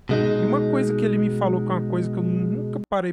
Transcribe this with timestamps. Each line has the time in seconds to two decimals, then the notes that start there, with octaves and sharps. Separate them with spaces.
0.09 B2 G#3 D#4